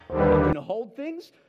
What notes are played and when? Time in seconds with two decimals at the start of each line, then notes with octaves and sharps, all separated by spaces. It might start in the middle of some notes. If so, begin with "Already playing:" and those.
0.10 D#2 D3 G3 C5
0.20 B4
0.30 A#4 C5